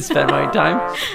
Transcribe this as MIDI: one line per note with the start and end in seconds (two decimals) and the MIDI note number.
0.12 0.51 47
0.12 0.51 55
0.12 0.51 58
0.12 0.51 64
0.12 0.51 65
0.54 0.92 50
0.54 0.92 53